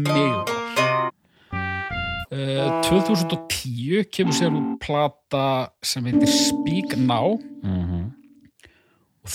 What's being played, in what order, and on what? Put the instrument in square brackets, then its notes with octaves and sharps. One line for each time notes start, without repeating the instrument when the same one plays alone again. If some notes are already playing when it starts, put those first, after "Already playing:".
[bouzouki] F3 D#5
A#3 A#4
C3 F4 F#4 D#5
[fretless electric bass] F#2 F#3 [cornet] G4
[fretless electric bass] D#1 F2 [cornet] F5
[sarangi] E3
[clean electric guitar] A#3 C#4 G4 A5 C6
[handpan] A#3 C#4 D4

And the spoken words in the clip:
mig varðar 2010 kemur síðan út plata sem heitir Speak Now. Og